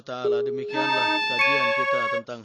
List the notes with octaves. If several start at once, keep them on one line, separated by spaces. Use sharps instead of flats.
G#4
D#4 A5
C#5 C#6 C#7 D#7